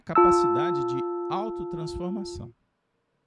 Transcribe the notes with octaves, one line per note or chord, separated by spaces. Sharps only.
F4 A5 E6